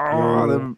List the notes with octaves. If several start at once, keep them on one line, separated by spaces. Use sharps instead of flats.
A#2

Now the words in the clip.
Åh, det